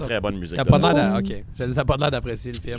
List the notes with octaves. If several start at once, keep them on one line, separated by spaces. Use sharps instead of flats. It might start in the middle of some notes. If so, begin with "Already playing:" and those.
F#3
G#4
D4
G3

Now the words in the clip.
t'as- très bonne musique. T'as pas dedans. l'air d'a- OK. J'allais dire, T'as pas l'air d'apprécier le film.